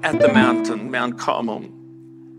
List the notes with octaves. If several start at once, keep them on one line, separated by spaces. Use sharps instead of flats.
E4
D5
C4
A3
E4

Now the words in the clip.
at the mountain, Mount Carmel.